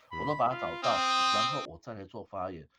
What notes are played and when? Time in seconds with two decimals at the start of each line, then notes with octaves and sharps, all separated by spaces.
0.12 B5
0.52 F4
0.83 C4 D#6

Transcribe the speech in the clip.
我都把它找到，嗯、然后我再来做发言。